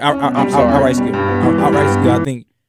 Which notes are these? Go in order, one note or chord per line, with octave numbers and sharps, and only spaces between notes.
C#4
B2
G3
E2
C#4
B2
G3
G2
B3
E3
G3
G2
B3
E3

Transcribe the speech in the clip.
Out, out, I'm out- sorry. Outright skill. Outright skill. I think